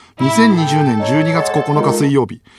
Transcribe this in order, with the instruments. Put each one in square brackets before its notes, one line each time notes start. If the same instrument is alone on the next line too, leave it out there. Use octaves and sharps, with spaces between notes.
[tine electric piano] A2 [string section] E4
[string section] A4 [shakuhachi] G5
[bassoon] D#4 [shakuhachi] C#5
[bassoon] G#3 [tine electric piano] F#5 C6 A6
[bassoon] D#3 [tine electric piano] G#3 F4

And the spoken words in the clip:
2020年12月9日水曜日。